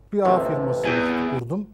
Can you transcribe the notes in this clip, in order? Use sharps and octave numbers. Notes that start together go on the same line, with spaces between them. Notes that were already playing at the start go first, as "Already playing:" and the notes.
A1 D#2 C3 B4
E2 G#4 E5 G5 G#5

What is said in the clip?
Bir A firması kurdum.